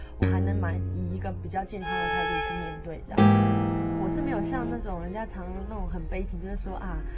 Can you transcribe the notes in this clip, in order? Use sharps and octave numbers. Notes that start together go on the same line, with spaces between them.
F#2
A4 G#5
G#2 E3 A#3 G4